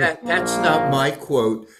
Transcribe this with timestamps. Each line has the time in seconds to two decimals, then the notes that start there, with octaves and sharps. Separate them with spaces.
0.23 A#1 A#3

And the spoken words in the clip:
That, that's not my quote.